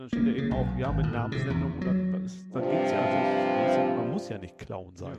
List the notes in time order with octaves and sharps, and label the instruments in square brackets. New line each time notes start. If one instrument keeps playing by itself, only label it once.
[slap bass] A#3
C#3
B1
G#1
A2
C3
E2
F#3
[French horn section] G2 C3 F3